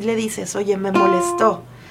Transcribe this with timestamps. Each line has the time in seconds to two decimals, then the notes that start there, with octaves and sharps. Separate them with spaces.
0.95 F4